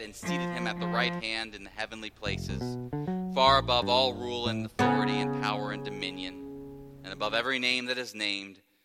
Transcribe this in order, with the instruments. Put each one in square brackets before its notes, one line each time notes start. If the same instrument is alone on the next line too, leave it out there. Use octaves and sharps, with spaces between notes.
[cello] F3
F3
[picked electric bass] F1
C2
B2
D3
F#3
A#1
G2
A2
[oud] C#3 B3